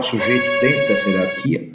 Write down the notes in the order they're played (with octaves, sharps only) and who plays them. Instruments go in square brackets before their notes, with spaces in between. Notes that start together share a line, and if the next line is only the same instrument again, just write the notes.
[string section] C#5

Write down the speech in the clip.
sujeito dentro dessa hierarquia,